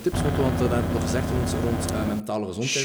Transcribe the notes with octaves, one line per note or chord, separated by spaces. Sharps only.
G1 E2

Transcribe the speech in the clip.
tips, want we hadden het nog gezegd rond, rond uh, mentale gezondheid.